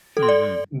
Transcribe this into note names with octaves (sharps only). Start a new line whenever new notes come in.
A4
C6
D5